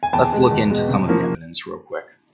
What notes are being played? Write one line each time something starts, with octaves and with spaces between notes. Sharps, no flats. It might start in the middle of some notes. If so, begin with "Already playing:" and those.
G#5
E2 G5 A5
B2 G#3
E2
B2 G#3
C3
F3 A#3 C#4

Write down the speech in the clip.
let's look into some of the evidence real quick.